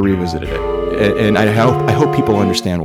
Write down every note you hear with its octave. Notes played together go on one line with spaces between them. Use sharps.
E2
G#1 F2 G#4 D5
D3 F#3 F4
A#3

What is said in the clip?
revisited it. And I hope I hope people understand